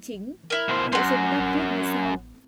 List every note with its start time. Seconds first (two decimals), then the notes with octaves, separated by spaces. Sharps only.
0.50 E4 A#4
0.69 B2 C5
0.92 F#2 F#4 C6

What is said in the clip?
chính. Nội dung bác viết như sau.